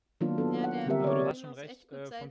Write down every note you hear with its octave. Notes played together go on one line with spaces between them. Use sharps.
D#3 F#3 A#3 B3 D4 F4
B3 A4
F#5
D3 G3 C4 G4 A#4 E5
C#5 D5